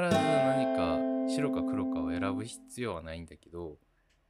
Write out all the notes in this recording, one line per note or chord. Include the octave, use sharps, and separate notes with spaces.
A3 C4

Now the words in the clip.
ず何か白か黒かを選ぶ必要はないんだけど、